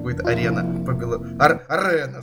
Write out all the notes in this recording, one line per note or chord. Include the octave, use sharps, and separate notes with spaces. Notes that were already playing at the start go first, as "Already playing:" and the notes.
Already playing: E2 E3 A#3 D4
F4
F2 C3 F3 A#3 E4